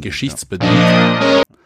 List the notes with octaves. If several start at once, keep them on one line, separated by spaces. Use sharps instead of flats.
A#2 F3 D4 D#5 D#6
G#3 C#4 A#4 C#5 D#5